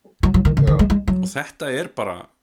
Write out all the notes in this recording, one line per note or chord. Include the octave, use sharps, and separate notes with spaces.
F#3
F#3
D#3
C#3
D#3
G#3
G#3
F#3